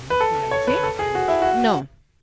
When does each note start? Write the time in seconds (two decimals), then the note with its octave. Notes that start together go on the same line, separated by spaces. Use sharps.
0.10 B4
0.20 A4
0.51 C#5
0.67 B4
0.83 A4
0.99 G#4
1.15 F#4
1.28 E4
1.42 F#4